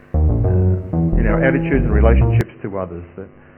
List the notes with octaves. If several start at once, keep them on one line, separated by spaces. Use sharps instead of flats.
D#2
A#1
F#2
E2
E1
E3
G1
C2
A#2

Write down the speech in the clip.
uh, in our attitudes and relationships to others, that